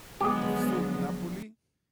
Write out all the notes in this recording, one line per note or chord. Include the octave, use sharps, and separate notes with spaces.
D3 F3 F#3 G#3 B3 G4 G#4